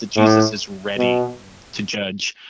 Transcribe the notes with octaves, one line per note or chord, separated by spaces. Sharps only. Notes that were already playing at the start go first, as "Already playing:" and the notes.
A2
B2